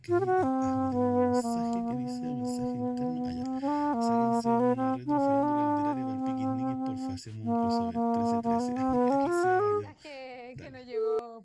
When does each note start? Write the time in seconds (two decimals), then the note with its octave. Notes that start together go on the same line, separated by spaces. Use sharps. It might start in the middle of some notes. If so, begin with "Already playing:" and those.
0.09 F4
0.20 G4
0.26 F#4
0.43 C4
0.92 B3
1.42 A#3
1.93 B3
3.44 C4
3.61 C#4
3.68 D4
3.94 A#3
4.43 A#3
4.60 B3
4.76 C4
5.06 D4
5.18 C#4
5.43 D4
5.93 C4
7.43 A#3
7.93 A#3
8.43 A#3
8.60 B3
8.76 C4
8.93 B3
9.10 C#4
9.27 F4
9.43 F#4
9.60 G#4
10.93 A4